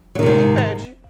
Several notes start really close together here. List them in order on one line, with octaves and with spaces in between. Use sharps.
F#3 D#3 C3 G#2